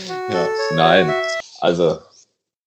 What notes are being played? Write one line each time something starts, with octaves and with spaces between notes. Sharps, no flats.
F#4
A4
C#5
F#4
E5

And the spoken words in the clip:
ja, nein. Also,